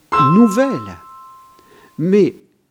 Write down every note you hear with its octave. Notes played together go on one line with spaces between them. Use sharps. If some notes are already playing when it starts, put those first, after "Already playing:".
C6 E6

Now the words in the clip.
nouvelle, mais